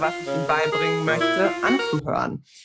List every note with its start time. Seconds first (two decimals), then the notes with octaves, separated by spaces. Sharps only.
0.04 F4
0.26 C#3
0.48 A#4
0.72 G#4
1.08 A#2
1.20 E4
1.44 F4
1.66 F#4
1.79 A#4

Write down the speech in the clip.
was ich ihm beibringen möchte, anzuhören.